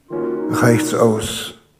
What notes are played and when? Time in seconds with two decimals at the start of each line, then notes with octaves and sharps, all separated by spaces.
0.10 D#3 A#3 C#4 F4 F#4
0.41 D#4